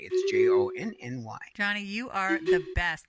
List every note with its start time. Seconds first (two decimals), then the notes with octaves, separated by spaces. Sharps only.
0.11 F#4
0.22 G4
0.32 F#4
2.29 E4
2.46 F#4